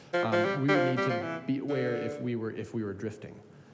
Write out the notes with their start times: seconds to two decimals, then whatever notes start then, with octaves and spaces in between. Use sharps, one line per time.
0.13 F3
0.32 F3
0.44 G3
0.69 G3
0.75 F3
0.97 G3
1.09 F3
1.22 E3
1.69 D3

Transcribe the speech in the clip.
um, we would need to be aware if we were, if we were drifting.